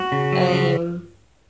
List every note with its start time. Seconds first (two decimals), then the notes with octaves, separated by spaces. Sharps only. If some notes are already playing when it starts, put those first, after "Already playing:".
Already playing: F#4
0.12 C#3
0.32 F#3
0.53 C#3